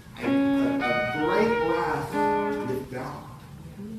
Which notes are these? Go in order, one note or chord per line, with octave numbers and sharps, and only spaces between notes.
C#4
D#5 F#5
A#4
G#3 D4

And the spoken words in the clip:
a, a, a great life with God.